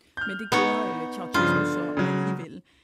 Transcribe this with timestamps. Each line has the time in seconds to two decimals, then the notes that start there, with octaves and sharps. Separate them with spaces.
0.17 F6 G6
0.52 B3 D#4 C#5
1.34 G2 C#3 F3 F4
1.55 D3
1.97 C#3 F#3